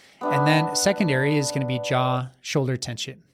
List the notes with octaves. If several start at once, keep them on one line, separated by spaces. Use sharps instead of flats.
B3 D4 E5